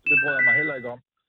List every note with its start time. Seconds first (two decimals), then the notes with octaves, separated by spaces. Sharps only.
0.06 E7
0.17 G6
0.28 F#6
0.39 B6